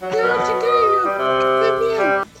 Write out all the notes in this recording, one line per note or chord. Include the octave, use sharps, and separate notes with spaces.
F#3
B2
D#5
G3
C3
G3